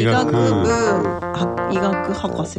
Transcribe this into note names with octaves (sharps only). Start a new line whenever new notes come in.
A#2
A#2
A#2
A#3
F3
F3
F3
A#2
F3
F3
D4
D4
A#1